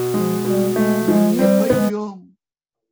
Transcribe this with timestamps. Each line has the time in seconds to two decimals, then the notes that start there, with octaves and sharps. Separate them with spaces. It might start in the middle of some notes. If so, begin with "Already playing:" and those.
Already playing: B2
0.14 F3 G#3
0.44 B2 G3
0.76 G#3 A3
1.07 F3 G#3
1.39 G3 C4
1.70 G#3 B3